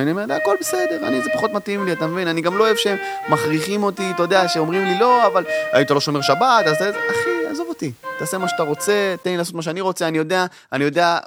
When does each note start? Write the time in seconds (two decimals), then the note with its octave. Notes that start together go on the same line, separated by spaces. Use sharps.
0.29 D#5
0.66 D#5
1.03 D#5
1.77 C5
2.51 A#4
2.87 G4
3.24 A#4
3.98 F4
4.35 F4
4.72 G4
5.09 A#4
5.46 D#5
6.19 F5
6.56 D#5
6.93 A#4
8.03 C5
8.41 F5
8.77 C5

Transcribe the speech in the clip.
אני אומר, הכל בסדר, אני, זה פחות מתאים לי, אתה מבין? אני גם לא אוהב שהם מכריחים אותי, אתה יודע, שאומרים לי, לא, אבל היית לא שומר שבת, אז אחי, עזוב אותי, תעשה מה שאתה רוצה, תן לי לעשות מה שאני רוצה, אני יודע, אני יודע,